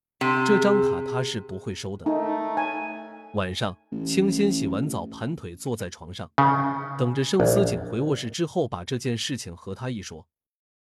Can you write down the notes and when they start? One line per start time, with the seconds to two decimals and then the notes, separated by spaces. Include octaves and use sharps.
0.21 C3
0.55 G#4
2.06 A3 D#4
2.57 G#5
3.92 A1
6.38 C#3
7.40 A#1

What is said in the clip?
这张卡他是不会收的。晚上，清新洗完澡，盘腿坐在床上，等着盛思景回卧室之后把这件事情和他一说。